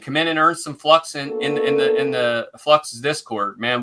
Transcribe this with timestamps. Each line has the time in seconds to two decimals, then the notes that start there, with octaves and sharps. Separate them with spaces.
1.26 A#3 B3 D4 F#4 A4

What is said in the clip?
Come in and earn some flux in in in the in the flux Discord, man.